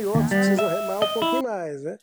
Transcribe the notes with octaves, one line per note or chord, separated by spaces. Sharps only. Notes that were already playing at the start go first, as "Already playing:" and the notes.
D#2
G3
E5
D#5
E4